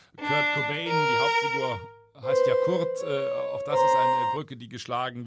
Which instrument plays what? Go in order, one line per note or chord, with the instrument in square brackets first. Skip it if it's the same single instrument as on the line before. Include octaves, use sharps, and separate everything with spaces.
[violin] D4
A#4
[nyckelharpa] B4 C5
C#5
C5 A#5